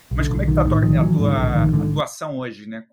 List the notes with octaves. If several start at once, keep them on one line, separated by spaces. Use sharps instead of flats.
B1
D3
B1
B1 D#3
A2 D#3
B1 D#3 F3
A#1 E3 F#3
G#2
D3
A#1
A#1 D#3
G#2 D3